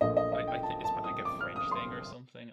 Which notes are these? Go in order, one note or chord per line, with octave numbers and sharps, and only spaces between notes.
A#1 A#2 F3 A3 D#5
D#5
D#5
G5
A5
A5
D#6
D6
F6
D#6
C6